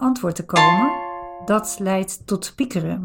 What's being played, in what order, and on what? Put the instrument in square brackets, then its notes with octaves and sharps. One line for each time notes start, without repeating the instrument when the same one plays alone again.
[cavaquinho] F4 C#5 A5 C6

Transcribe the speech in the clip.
antwoord te komen. Dat leidt tot piekeren.